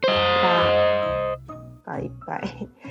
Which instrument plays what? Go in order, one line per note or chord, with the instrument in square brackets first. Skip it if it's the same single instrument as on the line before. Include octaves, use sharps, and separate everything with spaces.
[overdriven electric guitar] C5 D#5